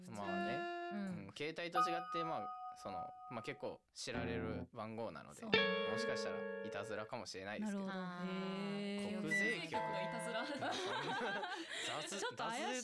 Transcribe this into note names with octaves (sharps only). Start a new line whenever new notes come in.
F4
F#5 D#6
F2 B2
A4 A#4 C#5
B6
E4 C5 E5 A5